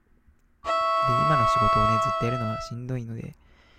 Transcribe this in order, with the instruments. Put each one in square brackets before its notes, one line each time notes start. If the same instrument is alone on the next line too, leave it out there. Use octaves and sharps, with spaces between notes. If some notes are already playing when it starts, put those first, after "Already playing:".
[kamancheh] E5 [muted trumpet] C#6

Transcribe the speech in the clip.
で、今の仕事をね、ずっとやるのはしんどいので、